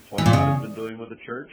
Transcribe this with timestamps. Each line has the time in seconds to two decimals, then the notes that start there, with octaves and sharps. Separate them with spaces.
0.18 E3
0.26 A#2
0.33 C#3